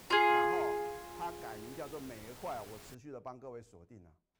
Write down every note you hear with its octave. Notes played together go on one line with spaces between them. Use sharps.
F4 G#4